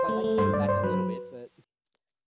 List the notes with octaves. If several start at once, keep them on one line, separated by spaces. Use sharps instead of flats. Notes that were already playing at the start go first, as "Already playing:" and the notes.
Already playing: C5
A3
A3
G2 C5
G2 D5
G2 C5
F#3 B4